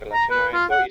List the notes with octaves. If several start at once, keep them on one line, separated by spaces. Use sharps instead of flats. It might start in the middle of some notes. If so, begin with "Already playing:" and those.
A#5
B4
F4
F#5